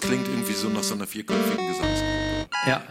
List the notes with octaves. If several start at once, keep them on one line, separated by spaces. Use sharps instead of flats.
G3
G3 A3 A#3
F#4
G1 D#4 A#6
G#5 B5 F6